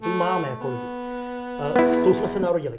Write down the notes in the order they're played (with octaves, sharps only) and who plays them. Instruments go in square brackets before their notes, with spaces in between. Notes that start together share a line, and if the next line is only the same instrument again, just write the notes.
[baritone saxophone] A3
B3
[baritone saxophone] E2 [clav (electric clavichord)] B3 E4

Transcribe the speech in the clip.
Tu máme jako lidi. Eh, S tou jsme se narodili.